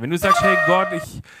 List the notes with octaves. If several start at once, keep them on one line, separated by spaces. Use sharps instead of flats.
D#5
D6
F5
D#5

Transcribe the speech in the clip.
Wenn du sagst, hey Gott, ich,